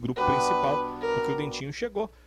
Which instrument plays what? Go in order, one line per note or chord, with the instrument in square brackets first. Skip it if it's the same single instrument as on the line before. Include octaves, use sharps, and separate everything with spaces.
[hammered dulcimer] B2 G3 B3 D4 [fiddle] B4
[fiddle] A#4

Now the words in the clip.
grupo principal, porque o Dentinho chegou